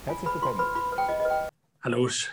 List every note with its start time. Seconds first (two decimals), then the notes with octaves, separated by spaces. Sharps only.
0.09 F4 G#5
0.26 B4 B5
0.42 F4 C6
0.59 B4 B5
0.75 F4 B5
0.92 B4
0.98 G5
1.08 F4 D#5
1.20 D#5
1.25 B4
1.30 G5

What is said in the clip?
Herzlich willkommen. Hallo,